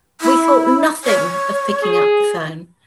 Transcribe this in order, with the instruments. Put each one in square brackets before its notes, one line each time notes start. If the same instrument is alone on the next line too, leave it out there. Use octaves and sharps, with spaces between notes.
[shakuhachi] E4
C#5
[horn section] G#4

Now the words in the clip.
we thought nothing of picking up the phone